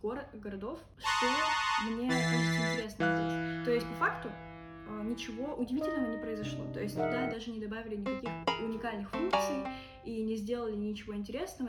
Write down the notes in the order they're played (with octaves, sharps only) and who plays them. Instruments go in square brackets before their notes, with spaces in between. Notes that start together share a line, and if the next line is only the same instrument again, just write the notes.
[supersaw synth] A5 A#5 C6 C#6 D#6 F#6
E3 A6 B6 C7
[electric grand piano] E3 F5 F#6
[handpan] D#4 D#5
C3 D4
F3 D#4 G#4 A#4 E5 F#5
[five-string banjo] C4
E3
E3 G#4 A#4 A#5 B5
A3 C4
G3 F#4 D5 G#5 A#5
C4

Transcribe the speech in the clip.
горо- городов, что мне кажется интересным здесь. То есть, по факту, Э, ничего удивительного не произошло. То есть туда даже не добавили никаких уникальных функций и не сделали ничего интересного.